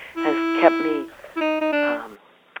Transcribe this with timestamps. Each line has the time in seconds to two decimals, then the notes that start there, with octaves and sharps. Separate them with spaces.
0.17 E4
1.36 E4
1.41 D#4
1.61 D#4
1.72 D4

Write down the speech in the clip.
has kept me um